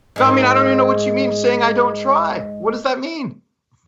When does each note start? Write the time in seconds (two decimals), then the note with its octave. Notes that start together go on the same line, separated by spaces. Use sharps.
0.16 G#2 G#3 A#3